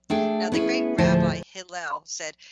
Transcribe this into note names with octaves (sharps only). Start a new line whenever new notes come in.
A3 D4 G#4 G5
B3 C#4 E4 G#4 B4
D2 A2 F3 G#4 C5 A5